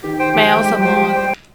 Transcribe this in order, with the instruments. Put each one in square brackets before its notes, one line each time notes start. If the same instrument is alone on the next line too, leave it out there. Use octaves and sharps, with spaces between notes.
[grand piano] D#3 [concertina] G4
[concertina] C5 G5
[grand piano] F3 [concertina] G4
[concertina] C5 G5
[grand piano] G#3
[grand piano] G3 [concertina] G4
[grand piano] G#3 [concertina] C5 G5
[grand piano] G3 [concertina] G4
[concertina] C5 G5